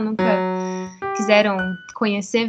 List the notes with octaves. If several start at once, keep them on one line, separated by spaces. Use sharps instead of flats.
F#3
G4
F#6